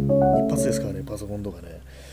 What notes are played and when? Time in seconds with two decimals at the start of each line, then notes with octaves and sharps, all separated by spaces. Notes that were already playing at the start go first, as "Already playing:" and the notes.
Already playing: C#2
0.09 C#4 C#5
0.21 F#5
0.33 A3 E5
0.57 C#3 C#5